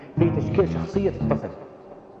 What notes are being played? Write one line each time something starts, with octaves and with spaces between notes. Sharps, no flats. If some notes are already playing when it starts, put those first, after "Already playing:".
F1 G#2 B2 D#3
E2
F#1
D2 A2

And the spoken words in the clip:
في تشكيل شخصية الطفل.